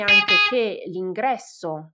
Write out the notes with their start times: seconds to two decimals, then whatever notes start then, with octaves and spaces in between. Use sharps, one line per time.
0.09 G#4
0.29 G#4